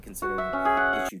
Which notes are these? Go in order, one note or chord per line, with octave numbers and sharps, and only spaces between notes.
F#4
E5
C#4
G#4
F#5
F#5